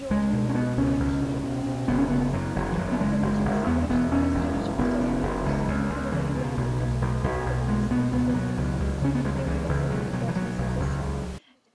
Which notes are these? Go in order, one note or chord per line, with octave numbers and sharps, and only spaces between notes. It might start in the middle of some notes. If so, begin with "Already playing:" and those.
C#2 G#3
B2
C#4
B2 B3
C#2 C#4
C#2
B2
B2
B2
F#1 B3
C#4
C#3 B3
F#2 F#3
F#1 F#3
E3
F#1 F#3
B3
C#3 G#3
F#1
F#1
E2 B3
E1 B3
E2 C#4
E1
F#2
F#1 B3
C#3
F#1
C#2
C#2
C#2
C#3 E3
B2
B1
B1
B1
B1
B1
B2 G#3
B2 B3
C#2 B3
E3
B2 F#3
C#2
C#2
C#3 C#4
B3
C#2 G#3
F#3
C#2 E3
C#2
B2 F#3
B2 F#3
E3
B2 F#3
B1
C#2
C#2